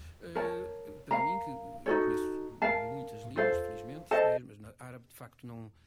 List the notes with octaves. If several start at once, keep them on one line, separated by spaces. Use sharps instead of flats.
A#4 C#5 A5
A#4 F5 A#5
D#4 F#4 A4 C#5
A#4 F5 A5
F4 A4 C5 F5
A4 C5 D#5 A5